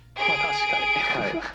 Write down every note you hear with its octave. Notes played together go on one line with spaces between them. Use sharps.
G#4 D7